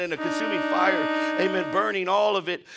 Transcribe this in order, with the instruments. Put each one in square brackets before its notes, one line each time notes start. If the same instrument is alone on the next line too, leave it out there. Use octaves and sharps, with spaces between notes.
[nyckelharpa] D4 D#4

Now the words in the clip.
And a consuming fire, amen, burning all of it.